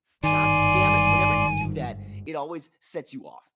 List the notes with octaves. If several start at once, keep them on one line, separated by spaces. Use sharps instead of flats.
G1 G#2 D#3 D5 G#5 C6